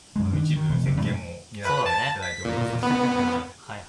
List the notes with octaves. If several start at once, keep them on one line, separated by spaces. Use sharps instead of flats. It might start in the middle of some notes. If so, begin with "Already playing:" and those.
F#2 G#3
D#3 D4
D#3
E1
F#1 C3
F2 G#2 B2 A3
B4
A5
B6
A#2
B3